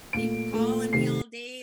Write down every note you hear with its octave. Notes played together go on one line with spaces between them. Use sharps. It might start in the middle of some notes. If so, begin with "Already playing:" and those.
A#2 A3 D7
A#2 A3
C3 D#3 A3 C7